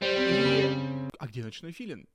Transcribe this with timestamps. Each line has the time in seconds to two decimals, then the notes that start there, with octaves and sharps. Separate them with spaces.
0.02 G3 C5
0.17 C4
0.31 C#3
0.45 C#3